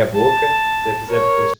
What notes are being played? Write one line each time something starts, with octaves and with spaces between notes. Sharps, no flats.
A5
A#4 C#5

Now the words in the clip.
a boca. Se você fizer